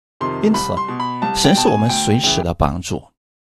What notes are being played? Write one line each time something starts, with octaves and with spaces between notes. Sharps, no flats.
F2 C3 D#3 C6
C2 B5
C6
B2
B5
C2 A5
G5
B2 A5
G#5
D2 G5
C#3 E3 G5